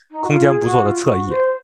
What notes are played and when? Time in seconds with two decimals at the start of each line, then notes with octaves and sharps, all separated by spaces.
0.11 D#4
0.23 F#4
0.29 F4
0.48 G#4
0.65 F#4
0.83 F4
1.01 F#4
1.28 C5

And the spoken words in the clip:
空间不错的侧翼，